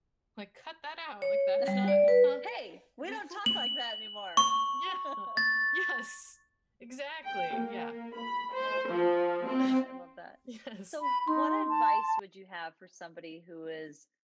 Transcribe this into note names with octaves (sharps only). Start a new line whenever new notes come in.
C#5
G3
D5
B4
F#7
C#6
A6
G5
A#3
B5
C5
F3
C4
B5
D#4 C6
A5